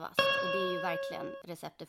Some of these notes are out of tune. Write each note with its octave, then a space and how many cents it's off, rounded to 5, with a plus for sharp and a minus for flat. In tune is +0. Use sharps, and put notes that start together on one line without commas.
C#5 -15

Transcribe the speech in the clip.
vast. Och det är ju verkligen receptet